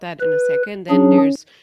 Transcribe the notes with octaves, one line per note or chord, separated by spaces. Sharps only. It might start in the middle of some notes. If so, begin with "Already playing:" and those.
B4
F#3 C#4 D4 G#4